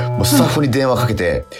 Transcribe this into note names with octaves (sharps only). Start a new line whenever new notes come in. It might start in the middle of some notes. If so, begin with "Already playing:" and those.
Already playing: B2
B2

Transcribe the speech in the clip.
もうスタッフに電話かけて、